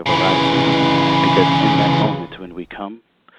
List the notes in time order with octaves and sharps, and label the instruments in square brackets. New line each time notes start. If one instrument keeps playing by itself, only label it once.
[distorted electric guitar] C#3 E3